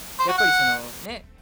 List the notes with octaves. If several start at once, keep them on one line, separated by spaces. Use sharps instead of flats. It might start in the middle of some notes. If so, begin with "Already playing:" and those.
C5
F#4
F#5